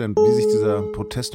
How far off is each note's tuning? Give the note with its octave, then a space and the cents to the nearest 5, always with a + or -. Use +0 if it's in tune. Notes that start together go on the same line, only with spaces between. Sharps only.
G#3 +20 G#4 +45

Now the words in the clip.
denn, wie sich dieser Protest